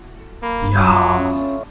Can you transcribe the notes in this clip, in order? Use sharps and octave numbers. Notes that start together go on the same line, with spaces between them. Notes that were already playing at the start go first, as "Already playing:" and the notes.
A#3 B5
F#3 E4 F4 F5
C#4 A4 C#5